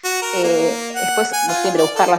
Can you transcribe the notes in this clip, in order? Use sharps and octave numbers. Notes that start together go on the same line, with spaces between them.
F#4
A#4
A#3
F#5
G#5
F4
D5
A4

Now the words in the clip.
Eh, después siempre buscar la